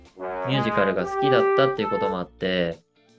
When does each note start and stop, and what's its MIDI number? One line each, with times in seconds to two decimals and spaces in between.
0.18 0.49 42
0.52 0.90 56
1.01 1.71 67
1.79 2.10 69